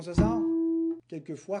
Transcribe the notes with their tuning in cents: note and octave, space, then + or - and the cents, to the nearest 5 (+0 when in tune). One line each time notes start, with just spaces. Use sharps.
E4 -5